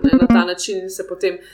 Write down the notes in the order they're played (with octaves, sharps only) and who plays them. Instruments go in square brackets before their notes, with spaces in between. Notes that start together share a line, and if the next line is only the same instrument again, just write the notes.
[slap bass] C#4
C4
B3
A#3